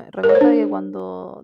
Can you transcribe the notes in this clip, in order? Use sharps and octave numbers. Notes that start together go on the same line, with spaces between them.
A#4
C#5
C5
D4